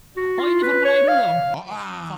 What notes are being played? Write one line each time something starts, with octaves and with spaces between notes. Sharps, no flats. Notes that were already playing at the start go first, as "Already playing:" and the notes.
F#4
F4
B4
C#5
F5